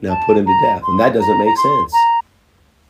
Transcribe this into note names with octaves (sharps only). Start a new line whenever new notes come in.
A5
A#5
C6
A#5
A#5
C6
A#5